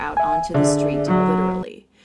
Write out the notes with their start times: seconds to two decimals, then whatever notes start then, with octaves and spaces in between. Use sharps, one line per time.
0.17 E5 G#5
0.54 D3 G#4 D5 E5
1.07 F#3